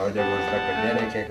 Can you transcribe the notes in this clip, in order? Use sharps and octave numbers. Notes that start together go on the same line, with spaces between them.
B3 G4 F#5 A5
A3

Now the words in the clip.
agyagoznak a gyerekek,